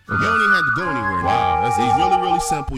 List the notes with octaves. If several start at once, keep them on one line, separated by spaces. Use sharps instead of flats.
D6 D#6 F6 F#6
C#4 C6 G#6
A#4 G5 G#5 D6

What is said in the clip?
Okay. You don't even have to go anywhere. Wow, now. that's it's easy. really, really simple.